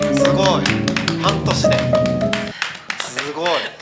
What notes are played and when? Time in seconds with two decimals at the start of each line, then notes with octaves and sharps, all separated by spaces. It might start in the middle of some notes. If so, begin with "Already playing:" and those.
Already playing: D2 G#3 D5
0.10 C#3
0.20 C#5
0.29 D2
0.49 G3
0.68 A2
0.87 A1
1.06 E3
1.25 D#2
1.44 F1
1.64 B1 D#5
1.82 B2
1.93 D#5
2.02 B1
2.21 G#3 E5